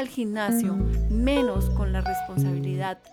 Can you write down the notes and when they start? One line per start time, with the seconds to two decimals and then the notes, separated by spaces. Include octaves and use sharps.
0.49 A#3
0.64 G3
0.80 A1
1.37 B4
1.56 B1
2.06 F#5
2.37 C#3